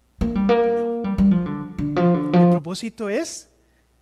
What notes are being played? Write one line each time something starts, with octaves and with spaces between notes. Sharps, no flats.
A#3
G3
A#3
G3
G3
F3
D3
D3
F3
D3
F3